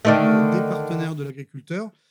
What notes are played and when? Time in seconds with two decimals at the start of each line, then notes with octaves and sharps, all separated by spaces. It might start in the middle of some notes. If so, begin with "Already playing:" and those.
0.05 D3 D#3 A3